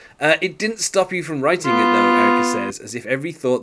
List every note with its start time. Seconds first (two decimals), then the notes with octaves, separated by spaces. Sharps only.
1.65 B3 F4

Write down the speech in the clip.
Uh, it didn't stop you from writing it, though, Erica says, as if every thought